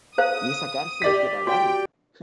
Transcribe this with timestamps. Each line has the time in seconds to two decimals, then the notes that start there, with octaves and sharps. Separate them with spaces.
0.18 G#4 C5 F5 D#6
1.02 G4 D5 B6
1.47 F#4 G5